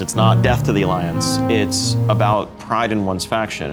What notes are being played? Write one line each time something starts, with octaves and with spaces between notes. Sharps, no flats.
A#2 F#3
D2
E3
A2 C4
G2
A#2 A#3